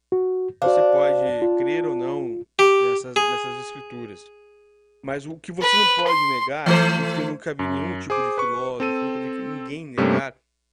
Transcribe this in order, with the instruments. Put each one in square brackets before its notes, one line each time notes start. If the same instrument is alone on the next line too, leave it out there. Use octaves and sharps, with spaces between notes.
[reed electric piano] F#4
[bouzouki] D4 [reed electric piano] F#4 C5 F5
[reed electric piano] F4
[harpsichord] G4
G#4
[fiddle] B4
C6
[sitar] E3 A3 C5
[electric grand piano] F#2
G#4 C5 D6
B4 C#6
C4 A4 D#7
G2 C3 G3 A3 A#3 C#4